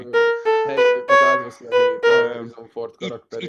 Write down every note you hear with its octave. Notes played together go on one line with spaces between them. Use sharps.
A#4
A4
B4
C#5
B4
A#4